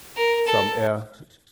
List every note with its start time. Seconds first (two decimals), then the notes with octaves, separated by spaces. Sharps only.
0.16 A#4
0.47 A4